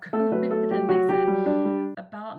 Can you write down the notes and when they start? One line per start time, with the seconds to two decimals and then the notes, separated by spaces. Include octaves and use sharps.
0.13 A3 A4
0.32 F#3 B4
0.51 A3 A4
0.71 F#3 G4
0.89 F#3 F#4
1.09 F#3 G4
1.27 G3
1.46 D4
1.65 G3